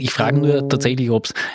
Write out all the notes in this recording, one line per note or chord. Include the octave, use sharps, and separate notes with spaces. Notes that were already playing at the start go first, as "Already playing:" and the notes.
C#3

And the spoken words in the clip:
Ich frage nur tatsächlich, ob es